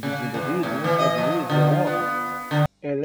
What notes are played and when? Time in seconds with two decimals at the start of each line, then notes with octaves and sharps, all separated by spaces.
0.03 C#3
0.34 E2
0.63 A2
0.84 E3
0.99 D#5
1.18 F3
1.50 D3
1.67 F4
1.87 B3
2.51 D3